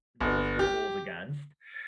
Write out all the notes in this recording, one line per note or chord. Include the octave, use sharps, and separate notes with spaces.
G1
G4